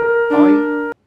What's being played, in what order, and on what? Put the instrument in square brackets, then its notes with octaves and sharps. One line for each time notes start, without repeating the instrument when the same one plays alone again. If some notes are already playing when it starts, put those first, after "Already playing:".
Already playing: [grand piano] A#4
[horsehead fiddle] D4